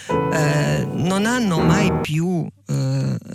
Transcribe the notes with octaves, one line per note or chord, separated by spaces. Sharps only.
E1 E2 C#3 A4 B4
E1 D#2 D#3 F#3